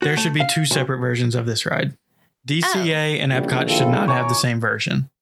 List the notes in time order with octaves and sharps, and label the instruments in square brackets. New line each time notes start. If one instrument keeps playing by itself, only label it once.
[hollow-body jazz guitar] F#4
A3
F5
B1
[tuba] A#1 [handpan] C#3 F#4 [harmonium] G3
[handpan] D#3 E4 [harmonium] C4 F4 A4
[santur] C#5 D6 [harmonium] G#5 A#5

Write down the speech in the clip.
There should be two separate versions of this ride. DCA oh. and Epcot should not have the same version.